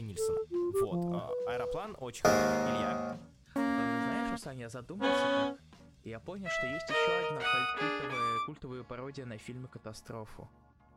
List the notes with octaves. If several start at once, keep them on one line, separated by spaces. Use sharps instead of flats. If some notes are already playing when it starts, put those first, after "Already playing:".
A4
F4
G4
F3
B4
D#2 G#2 D#3 G#3
A#3 C#4
B3 C#4
E5
A#4 D#5
F#5 D#6
D4 G#4
D6